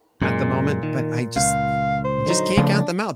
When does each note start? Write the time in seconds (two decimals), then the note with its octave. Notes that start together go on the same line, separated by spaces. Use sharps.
0.22 F#2 A#2 G#3
0.83 D#3
1.36 C#2 F5
2.05 C5
2.26 D3 F#3 D#4
2.57 C#3 F3 A3 D4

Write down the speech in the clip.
at the moment, but I just you just can't count them out.